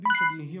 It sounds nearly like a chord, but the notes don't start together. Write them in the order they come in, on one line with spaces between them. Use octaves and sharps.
B5 F#6 C7